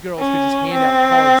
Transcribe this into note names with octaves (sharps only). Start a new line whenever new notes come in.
C#4
C4